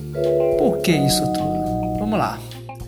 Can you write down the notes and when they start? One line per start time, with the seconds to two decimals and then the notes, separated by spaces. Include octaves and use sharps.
0.13 F4 G#4 A#4 B4 C#5 E5
0.89 F#3 D#4 F#4 D#5 F#5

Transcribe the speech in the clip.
por que isso tudo? Vamos lá.